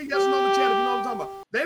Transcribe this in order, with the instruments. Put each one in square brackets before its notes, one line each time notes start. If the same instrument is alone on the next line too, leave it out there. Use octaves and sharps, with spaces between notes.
[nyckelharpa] G4